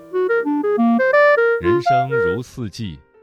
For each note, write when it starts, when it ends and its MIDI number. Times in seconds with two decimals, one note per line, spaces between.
0.13 0.26 66
0.29 0.41 70
0.46 0.60 62
0.63 0.73 68
0.78 0.97 58
0.99 1.11 72
1.14 1.36 74
1.37 1.56 70
1.64 1.78 65
1.86 2.02 77
2.11 2.33 70